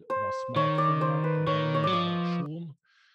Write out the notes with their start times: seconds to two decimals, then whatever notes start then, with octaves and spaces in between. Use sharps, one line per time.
0.10 C5
0.56 D#3 C#5
0.78 D5
1.01 C5
1.24 B4
1.47 D#3 C#5
1.75 C#5
1.84 F#3 D5
1.93 F3 D#5